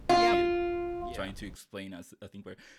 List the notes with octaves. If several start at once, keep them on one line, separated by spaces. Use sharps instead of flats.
F4